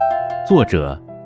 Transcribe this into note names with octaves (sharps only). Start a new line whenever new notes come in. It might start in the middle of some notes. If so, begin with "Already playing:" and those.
Already playing: E5 G5
F4
F4
F4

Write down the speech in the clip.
作者